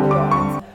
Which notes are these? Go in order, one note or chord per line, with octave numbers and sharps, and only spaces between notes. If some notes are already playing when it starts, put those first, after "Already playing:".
Already playing: D3 G3 C4
D6
C#6